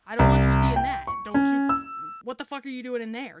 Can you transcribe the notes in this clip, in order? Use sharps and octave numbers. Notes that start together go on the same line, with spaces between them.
C2
G5
C#6
C#4
E6